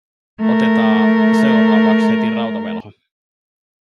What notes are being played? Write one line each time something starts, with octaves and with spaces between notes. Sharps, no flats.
A3 A#4